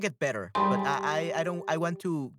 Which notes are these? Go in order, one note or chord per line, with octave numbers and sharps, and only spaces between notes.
G3 G#4 G#5 C6